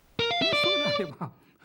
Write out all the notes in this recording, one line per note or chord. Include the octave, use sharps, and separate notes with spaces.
A#4
F5
E5
D5
D5